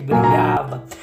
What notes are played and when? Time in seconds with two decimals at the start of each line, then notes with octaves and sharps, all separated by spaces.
0.11 A#2 F#3 A#3 G#5
0.24 A#5
0.36 G#5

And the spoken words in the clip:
brilhava,